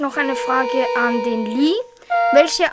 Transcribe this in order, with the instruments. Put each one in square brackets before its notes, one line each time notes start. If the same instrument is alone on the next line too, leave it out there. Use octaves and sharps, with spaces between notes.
[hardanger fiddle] A#4 B4
[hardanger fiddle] A#4 [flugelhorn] F5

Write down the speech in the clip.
noch eine Frage an den Lee. Welche